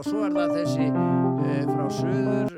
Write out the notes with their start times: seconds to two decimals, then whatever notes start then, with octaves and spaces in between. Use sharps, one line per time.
0.06 D4
0.21 D4
0.35 D5
0.50 D5
0.65 C3
0.79 C4
0.95 F3
1.09 C3
1.23 G4
1.38 D3
1.53 D3
1.68 G4
1.83 G#3
1.98 C3
2.12 C3
2.26 G#3